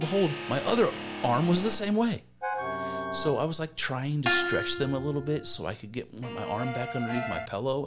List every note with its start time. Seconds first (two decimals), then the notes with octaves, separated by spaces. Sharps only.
0.01 G#2 F4
2.43 C5 F#5 G#5
2.58 F#2 C3 C#6 G6
4.26 F4
6.22 A#3
6.57 F5
7.07 A3 E5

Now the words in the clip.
behold, my other arm was the same way. So I was like trying to stretch them a little bit so I could get my arm back underneath my pillow,